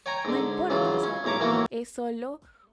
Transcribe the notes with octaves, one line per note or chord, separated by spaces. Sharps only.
C#5 G5 G#5 A#5
G#2 D3
C#3 E3 F#3 F4
C#4
B1 A2 C#5 A#5 D6
E3 A3 A#3 F#4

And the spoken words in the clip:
no importa, o sea, que es solo